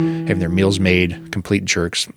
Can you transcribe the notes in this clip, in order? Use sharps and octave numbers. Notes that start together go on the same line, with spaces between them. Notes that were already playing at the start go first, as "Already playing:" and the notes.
Already playing: E3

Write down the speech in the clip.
having their meals made, complete jerks.